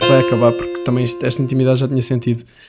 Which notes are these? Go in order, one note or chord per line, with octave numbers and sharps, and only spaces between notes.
F4 C5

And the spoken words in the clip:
que vai acabar, porque também esta intimidade já tinha sentido